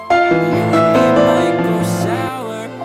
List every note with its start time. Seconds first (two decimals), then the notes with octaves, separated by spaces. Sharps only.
0.10 F4 F5
0.31 E3
0.53 A2
0.73 E3 E5
0.95 B3 C5
1.16 E3 D5
1.37 F4
1.58 F3
1.80 A2
2.01 F4